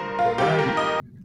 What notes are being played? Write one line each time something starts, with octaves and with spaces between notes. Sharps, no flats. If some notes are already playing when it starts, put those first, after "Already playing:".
Already playing: G2 F3 A#4 C5
F4
F2 D#3 G3 G4
A#4
D#5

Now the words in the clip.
Polaris